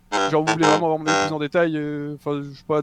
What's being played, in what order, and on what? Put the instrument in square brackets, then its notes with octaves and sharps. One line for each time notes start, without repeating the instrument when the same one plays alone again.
[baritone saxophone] G#2
G2
A2
G#2
G2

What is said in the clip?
genre, vous voulez vraiment avoir mon avis plus en détail, euh, enfin, je sais pas,